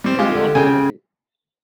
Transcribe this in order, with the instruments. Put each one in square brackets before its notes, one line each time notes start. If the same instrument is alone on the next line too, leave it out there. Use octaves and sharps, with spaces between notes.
[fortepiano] G3 C4
G#3 F4 G4
[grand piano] D3
[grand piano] C#3 [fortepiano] G5 G#5